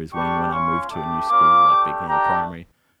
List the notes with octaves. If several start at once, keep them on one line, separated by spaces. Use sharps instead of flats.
G3 D4 G4 C#6
C#4 F4 C#6
A3 D4 G4 D6
A#3 C#4 F4 D6
A3 D4 G4
A3 D4 G4 A#5